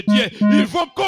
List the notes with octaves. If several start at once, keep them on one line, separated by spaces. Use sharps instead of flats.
G#3
G#3